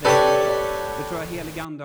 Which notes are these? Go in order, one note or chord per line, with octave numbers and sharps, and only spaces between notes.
D4 G4 A4 B4 C#5